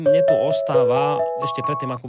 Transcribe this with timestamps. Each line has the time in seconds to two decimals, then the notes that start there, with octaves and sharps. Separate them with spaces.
0.06 C#5
0.28 E5
0.50 E5
0.74 B4
0.96 G#5
1.19 E5
1.42 C#6
1.64 C#6